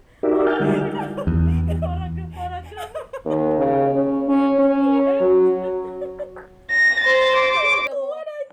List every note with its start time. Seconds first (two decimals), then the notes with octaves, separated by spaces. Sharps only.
0.23 D#4 F#4 G4 A#4 D5 E5
0.47 A#4 F#5 G#5 F6 G6 A6
0.60 D3 G3 G#3 D#4 E4 G4
1.27 E2
3.25 D#2
3.58 C#3
3.95 C#4
4.28 C#4
4.59 C#4
5.20 F#3
6.71 A#6
7.00 C5 A6
7.36 D6